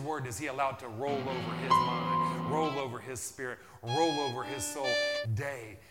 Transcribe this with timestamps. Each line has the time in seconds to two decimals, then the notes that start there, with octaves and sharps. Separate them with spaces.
1.09 G#2 B2
1.27 E2 F#3
1.70 B5 C6
2.64 E4
3.88 G#5
4.43 D4
4.84 D5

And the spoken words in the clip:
word is he allowed to roll over his mind, roll over his spirit, roll over his soul day